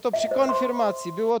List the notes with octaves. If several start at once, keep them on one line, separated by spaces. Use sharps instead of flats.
E5
C5
C6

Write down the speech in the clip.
to przy konfirmacji, było